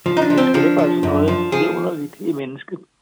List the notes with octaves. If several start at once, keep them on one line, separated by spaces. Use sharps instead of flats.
F3
D#4
D4
F3
C4
F3 D4
F3
F#2
F3
F3 G#4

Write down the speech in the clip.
det skaber altså noget vidunderligt i mennesket.